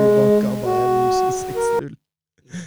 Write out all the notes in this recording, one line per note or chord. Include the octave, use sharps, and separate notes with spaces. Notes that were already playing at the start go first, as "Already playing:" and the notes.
Already playing: G#3
F#4
A#4